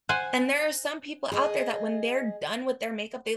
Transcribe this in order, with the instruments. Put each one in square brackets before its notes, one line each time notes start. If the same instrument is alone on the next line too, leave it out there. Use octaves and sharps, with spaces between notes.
[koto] C5 F#5 G#5
[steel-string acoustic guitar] G#4 D#5